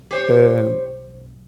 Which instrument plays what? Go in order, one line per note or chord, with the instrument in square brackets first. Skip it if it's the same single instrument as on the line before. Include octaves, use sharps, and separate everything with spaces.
[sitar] G4 C5 C#5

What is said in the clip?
uh,